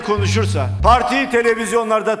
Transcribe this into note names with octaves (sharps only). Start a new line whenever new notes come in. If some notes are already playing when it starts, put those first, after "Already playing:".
G2
C#2
D#5
C#6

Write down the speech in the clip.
konuşursa, partiyi televizyonlarda